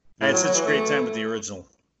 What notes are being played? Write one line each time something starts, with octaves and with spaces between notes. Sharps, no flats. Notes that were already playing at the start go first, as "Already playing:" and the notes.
A2
F#3
F#3
E3
A3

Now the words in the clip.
I had such a great time with the original,